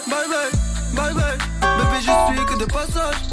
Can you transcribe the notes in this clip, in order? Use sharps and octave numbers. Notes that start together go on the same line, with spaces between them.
G4 C#5 G5
E4 F#4 A5
C#5